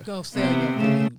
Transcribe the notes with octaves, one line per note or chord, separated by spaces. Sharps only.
C3 B3
C#3 A3